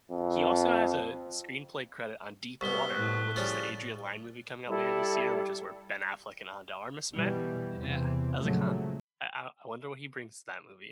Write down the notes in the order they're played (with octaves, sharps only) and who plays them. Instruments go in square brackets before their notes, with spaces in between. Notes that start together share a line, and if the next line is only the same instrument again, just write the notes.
[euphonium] F2
[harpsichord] C2 B2 [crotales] C#6 B6 G7
[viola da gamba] A2 A3 [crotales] F#6
[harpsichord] C#3 F3 G3
[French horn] G3 [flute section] E4 A4
[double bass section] B2 E3 G3
E2 C3 E3 C4
A#2 C#3 F3 F#3 G#3 A3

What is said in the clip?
He also has a screenplay credit on Deep Water, which is the Adrian Lyne movie coming out later this year, which is where Ben Affleck and de Armas met. Yeah. I was like, huh. I, I wonder what he brings to that movie.